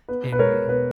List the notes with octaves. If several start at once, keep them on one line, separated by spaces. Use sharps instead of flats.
B3 B4
B2
B4
G#3 A#4 C#5
B2
B3 B4